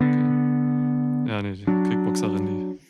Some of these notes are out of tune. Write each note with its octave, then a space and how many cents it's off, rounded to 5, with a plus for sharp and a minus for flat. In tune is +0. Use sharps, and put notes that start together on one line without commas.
D3 +0 B3 +0
F#3 +0 D4 +0